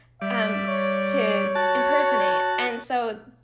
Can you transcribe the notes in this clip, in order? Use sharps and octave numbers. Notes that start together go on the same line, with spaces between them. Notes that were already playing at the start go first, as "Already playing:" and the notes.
G3 D5 E5
C#5
F#4 A5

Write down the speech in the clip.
um to impersonate and so